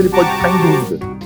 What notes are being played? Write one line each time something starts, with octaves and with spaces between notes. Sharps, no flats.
F#4 G4 A5 A#5 C#6 D6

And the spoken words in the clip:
ele pode ficar em dúvida.